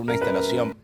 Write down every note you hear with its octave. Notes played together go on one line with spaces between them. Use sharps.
F#2 A#4
B4
F#2
A#4
F#2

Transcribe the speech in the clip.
una instalación.